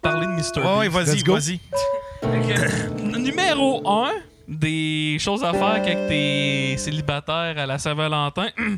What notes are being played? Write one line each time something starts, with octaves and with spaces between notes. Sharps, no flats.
F4 E5 C#6 F#6 D#7
D7
G7
C#5 B5
G#2 B2 D3 D#3 A3
G3 D4 C5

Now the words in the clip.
parler de Mr. ouais, Beast. vas-y, vas-y. Numéro 1 des choses à faire quand t'es célibataire à la Saint-Valentin,